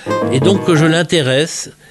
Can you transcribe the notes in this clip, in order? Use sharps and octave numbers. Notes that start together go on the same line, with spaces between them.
F3 G3 D#4 B4 C5
G#2 D#3 E3 A#3
A2 D#3 G3 B3
B2 D#3
F#3 C4 E4 G5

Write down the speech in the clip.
et donc que je l'intéresse.